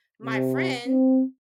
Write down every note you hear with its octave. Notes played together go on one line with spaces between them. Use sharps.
C3
C4